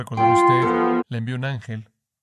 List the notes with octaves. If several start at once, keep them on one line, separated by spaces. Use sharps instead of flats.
F4 G5 C6
F3 B3 A4